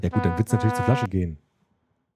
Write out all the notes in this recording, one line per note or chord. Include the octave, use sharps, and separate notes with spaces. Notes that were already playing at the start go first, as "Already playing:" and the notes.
B3
B3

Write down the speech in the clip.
Ja, gut, dann wird's natürlich zur Flasche gehen.